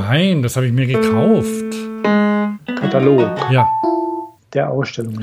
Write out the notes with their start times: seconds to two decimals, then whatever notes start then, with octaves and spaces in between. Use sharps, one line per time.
0.94 A3
2.04 G#3
2.68 B3
2.81 G2 F#3 E4 F#4
3.00 D#4 F4
3.18 F3 F#4 D#5 A#5
3.36 C#3 F#4 A4 A#4 F#5 G#5
3.58 A5
3.83 E4 F4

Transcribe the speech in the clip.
Nein, das habe ich mir gekauft. Katalog. Ja. Der Ausstellung.